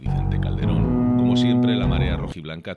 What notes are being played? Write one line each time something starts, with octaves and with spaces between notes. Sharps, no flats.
F#1
A1 G#2
B2
F1 C#2